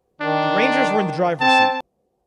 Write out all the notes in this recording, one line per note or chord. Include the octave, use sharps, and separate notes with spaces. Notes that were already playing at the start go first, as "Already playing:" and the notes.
D#3 D4
C4 A5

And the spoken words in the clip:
the Rangers were in the driver's seat.